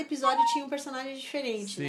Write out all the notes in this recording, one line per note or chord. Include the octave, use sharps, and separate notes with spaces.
C#6
G#5
A#5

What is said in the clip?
episódio tinha um personagem diferente, né?